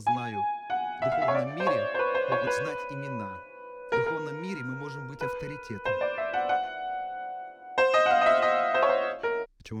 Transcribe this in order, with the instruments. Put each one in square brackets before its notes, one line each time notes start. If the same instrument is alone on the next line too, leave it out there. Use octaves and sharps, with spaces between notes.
[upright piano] G#5
F#5
E5
F5
E5
C#5
D5
C5
C#5
C5
B4
C5
C#5
B4
A#4
A#4
B4
C5
D5
E5
F#5
F#5
C5
D#5
F#5
F5
D#5
E5
D#5
C5
C#5
C5
A#4